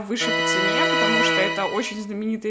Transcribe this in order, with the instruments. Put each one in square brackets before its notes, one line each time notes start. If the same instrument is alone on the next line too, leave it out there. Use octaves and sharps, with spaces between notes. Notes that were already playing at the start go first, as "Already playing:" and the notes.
[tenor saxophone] E3 [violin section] D#5 B5 F#6